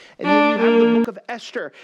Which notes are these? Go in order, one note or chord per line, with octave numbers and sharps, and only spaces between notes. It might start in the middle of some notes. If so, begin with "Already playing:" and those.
D4
A#3